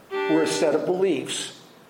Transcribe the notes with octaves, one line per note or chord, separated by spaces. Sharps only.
D4 G4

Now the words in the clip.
We're a set of beliefs.